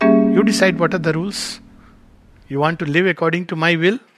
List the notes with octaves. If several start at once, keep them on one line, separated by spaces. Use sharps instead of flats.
G3 A#3 C#4 G4 G#4 E5